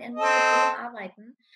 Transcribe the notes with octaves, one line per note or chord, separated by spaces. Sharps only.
C4 A4 D#5